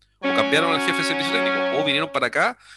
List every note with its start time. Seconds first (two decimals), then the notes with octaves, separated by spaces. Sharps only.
0.22 F#3 C#4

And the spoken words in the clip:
o cambiaron al jefe de servicio técnico, o vinieron para acá